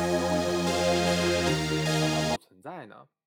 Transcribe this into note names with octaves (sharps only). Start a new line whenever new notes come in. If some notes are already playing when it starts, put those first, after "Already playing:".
Already playing: F2 F3 D#5 G#5
C5 F5
D#5 G#5
D#2 D#3 F5 A#5
D#5 G#5